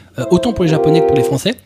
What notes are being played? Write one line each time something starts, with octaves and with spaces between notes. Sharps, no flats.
A2 E4 C5
C4 F4 G4 A#4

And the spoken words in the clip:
euh, autant pour les Japonais que pour les Français.